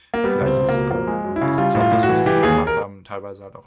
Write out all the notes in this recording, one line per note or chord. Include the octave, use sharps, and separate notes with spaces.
A#3
G3 B3
C#2
C4
C#2
A#3
B2
F3 A#3
G#3
F#2
E4
C#3
G3 F4
A2
F4
A2
F#4
E3
E3 G4
D#2 G#4
A#4